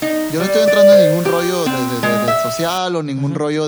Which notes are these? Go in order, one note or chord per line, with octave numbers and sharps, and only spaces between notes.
D#4
G3
D5
C5
G4
C4
G#3
E5